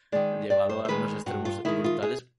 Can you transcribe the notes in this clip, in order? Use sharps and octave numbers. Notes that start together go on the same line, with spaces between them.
D#3 G#3 D5
G2 D5
C5
C5
D#3 G#3 B4
G2 F#4
F4
D#3 G#3 E4
F4
G#4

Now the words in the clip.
llevado a unos extremos brutales.